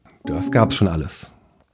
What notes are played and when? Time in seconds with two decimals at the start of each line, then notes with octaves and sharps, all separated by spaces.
0.25 C#4
0.45 C3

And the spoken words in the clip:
Das gab es schon alles.